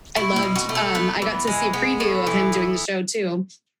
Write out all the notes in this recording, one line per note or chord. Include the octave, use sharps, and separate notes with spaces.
E4 F#4
E4
B2
F#4
A3
A4
B3 B4
E3
G#3
B3
A2
E3
B3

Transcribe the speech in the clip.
I loved, um, I got to see a preview of him doing the show too